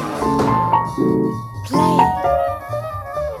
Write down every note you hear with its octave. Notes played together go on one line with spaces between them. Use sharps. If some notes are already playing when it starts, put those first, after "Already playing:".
C#3 A3 A5 C6
A5 C6
A#5 C#6
C3 D#3 F#3 A3
C3 F3 A3 A5 C6
F#5 A#5
C#5 F5